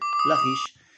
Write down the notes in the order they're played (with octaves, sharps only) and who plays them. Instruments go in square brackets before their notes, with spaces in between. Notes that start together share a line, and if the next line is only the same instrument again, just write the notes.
[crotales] D6
D6
D#6
D6
D#6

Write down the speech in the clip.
Lachish.